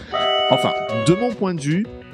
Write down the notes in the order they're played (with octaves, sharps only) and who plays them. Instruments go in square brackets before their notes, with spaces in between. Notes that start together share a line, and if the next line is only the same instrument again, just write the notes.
[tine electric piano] G4 D#5 E5 [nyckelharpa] F#5
[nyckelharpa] C#5